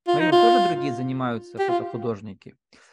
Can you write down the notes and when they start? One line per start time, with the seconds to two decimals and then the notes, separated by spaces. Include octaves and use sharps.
0.08 F4
0.20 D#4
0.32 F4
1.59 G4
1.69 F4